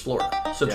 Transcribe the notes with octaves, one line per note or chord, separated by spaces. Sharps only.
G4
G4
D#4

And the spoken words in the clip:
Florida. So it Yeah.